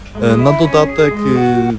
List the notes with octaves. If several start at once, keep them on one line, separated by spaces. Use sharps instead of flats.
G#3
E4
C#4
G#4
G#3
F#4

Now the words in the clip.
E, Na dodatek y,